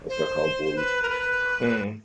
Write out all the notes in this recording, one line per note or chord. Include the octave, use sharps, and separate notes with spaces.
C5
B4
A#4
B4